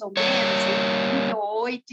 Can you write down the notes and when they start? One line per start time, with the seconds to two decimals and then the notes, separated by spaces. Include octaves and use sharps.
0.17 G3 A#3 C#5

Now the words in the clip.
ou menos entre 38